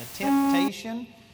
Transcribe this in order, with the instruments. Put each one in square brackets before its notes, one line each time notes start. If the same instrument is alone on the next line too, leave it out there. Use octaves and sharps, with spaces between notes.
[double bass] C#4